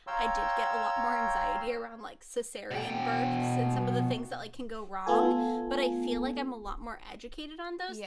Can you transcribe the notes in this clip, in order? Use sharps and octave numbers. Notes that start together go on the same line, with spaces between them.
C#5 F5 G5 A#5 C6 E6
B2 G5
A3 B3 F4 A4 G#5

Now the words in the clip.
I did get a lot more anxiety around like cesarean births and some of the mm. things that like can go wrong, but I feel like I'm a lot more educated on those Yeah.